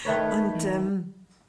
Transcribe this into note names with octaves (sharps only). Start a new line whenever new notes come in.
D#3 A3 B4 C#5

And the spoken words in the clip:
Und mm. ähm,